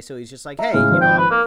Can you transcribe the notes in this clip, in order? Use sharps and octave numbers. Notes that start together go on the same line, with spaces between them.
E5 A#5
A2 C#3 G#3 F5
G#1 F3 C5
G5
B4
A#3 A#4